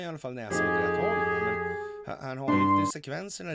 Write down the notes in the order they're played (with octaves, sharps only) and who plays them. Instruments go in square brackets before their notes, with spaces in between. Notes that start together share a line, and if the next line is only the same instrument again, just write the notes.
[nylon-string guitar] F2 D#4 [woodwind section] G4 G#4
[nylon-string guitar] G2 D4 [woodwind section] C6